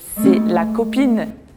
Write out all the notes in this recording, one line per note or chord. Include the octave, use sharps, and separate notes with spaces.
G#3 A3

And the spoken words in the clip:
c'est la copine